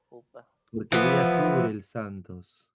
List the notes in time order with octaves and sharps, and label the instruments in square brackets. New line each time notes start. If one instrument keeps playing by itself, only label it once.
[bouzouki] E3 B3 [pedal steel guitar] F3